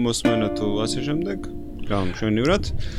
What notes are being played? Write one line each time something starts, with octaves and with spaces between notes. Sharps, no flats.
D4 F4 D5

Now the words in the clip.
მოსმენა თუ ასე შემდეგ, გამ შვენივრად.